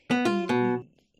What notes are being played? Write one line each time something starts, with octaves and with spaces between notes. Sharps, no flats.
B3
F4
B2